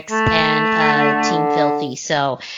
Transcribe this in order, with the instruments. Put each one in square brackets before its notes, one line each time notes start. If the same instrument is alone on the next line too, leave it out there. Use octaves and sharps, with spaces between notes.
[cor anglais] A3
[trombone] D3